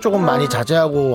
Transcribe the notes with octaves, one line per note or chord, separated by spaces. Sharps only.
C4
D#4
B3